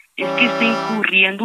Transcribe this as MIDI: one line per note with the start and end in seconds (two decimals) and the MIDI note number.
0.21 1.00 52
0.21 1.00 55
0.21 0.84 61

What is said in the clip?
es que está incurriendo